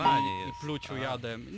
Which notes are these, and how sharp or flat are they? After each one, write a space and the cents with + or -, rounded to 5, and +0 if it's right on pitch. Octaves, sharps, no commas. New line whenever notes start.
A#5 +35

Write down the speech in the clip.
i, i pluciu A. jadem.